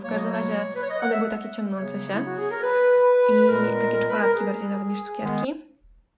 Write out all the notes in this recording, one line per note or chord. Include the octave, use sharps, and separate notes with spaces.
B2 F#3 A#3 C#5
D#5
C#5
B4
C#5
D#5
F#5
E5
C#3 F#3 B3 C#5
E4
F#4
G#4
A#4
B4
A#2 G#3 B3 A#4
B4
A#4
G#4
D#3 G#3 B3